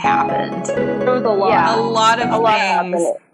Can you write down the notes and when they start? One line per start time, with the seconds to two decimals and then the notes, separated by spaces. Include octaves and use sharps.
0.04 C#3 G#3 B3 E4 G#4 G#5
0.29 E5
0.52 C#5
0.68 C#5
0.76 C#3 G#3 B3 E4 G#4 B4
1.01 C#5
1.25 E5
1.48 C#3 F#3 B3 E4 G#5
1.73 B5
2.21 C#3 F#3 B3 E4 F#5